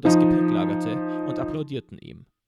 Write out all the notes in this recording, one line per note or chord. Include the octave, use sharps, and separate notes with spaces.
F3 D#4